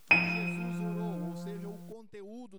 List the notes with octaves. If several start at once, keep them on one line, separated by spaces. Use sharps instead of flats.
F3 D#7